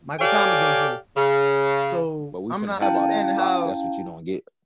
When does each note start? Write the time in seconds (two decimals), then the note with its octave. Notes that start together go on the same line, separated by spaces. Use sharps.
0.19 G4 A4 C#5 D5 F5 G#5
1.16 C#3
2.82 C#4 E4 F5 G5 A5